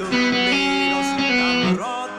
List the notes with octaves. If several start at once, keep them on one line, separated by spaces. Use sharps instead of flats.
B3
B3
C#4
C#4
B3
F#3